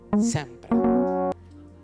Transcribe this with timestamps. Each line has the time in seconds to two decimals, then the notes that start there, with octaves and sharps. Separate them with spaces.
0.13 G#3
0.22 A#3
0.71 F#3 A#3 C#4 F#4
0.84 A#3
0.95 B3